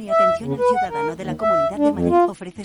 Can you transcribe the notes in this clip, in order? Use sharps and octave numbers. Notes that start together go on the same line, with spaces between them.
E5
C#3
B4
F#5
A#4
D#2
E5
D4
F2
F4